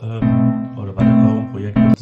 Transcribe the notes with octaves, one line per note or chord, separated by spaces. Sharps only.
B2 A3 C4
B2 A3 C4
B2 A3 C4